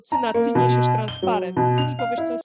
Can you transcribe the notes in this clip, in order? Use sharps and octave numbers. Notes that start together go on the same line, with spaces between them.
A#5
A#3
B2
G7
F#3
B2
F7
F5
E4